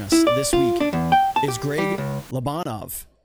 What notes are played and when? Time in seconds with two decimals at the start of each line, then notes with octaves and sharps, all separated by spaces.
0.12 E4
0.27 D5
0.53 F4
0.80 D4
0.93 E2
1.12 G5
1.36 A5
1.48 G4
1.78 G3
1.98 C#2